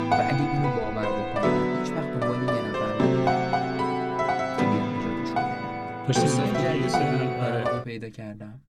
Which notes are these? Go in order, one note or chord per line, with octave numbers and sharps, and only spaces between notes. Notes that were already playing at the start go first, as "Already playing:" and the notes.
Already playing: A2 E3 B3 G5
F#5
B4
C5
D5
D3 F#3 B3 E5
D5
D5
C5
C3 F#3 A3 C4
F#5
F#5
B5
E5
F#5
E5
A2 E3 G3 B3
F#5
B2 A3 C4 G5
E5
F#5
D5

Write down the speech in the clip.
و اگه اینو باور بکنن هیچ وقت دنبال یه نفر نمیگردن که بیاد نجاتشون بده. دوستای جدیدی هم در آره. واقع پیدا کردم.